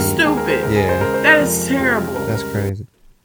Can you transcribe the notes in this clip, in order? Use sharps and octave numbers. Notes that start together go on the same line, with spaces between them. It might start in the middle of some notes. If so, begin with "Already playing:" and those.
Already playing: D#2 D#3 G#3 A#4
D#2 D#3 G#3 G#4
A#4
C5
C#2 C#3 G#3 A#4
G#4
C5
C#2 C#3 G#3 A#4
C5
A#4
F2 C3 F3 G#3
F2 C3 F3 G#3
C#2 C#3 G3 A#4
A#4
G3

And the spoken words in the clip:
stupid. Yeah, That is terrible. that's crazy.